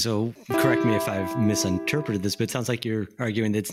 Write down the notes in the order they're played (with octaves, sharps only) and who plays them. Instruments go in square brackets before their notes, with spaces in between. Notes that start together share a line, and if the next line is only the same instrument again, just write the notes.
[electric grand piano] E4 G4